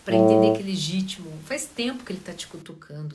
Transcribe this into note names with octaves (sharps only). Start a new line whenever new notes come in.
A2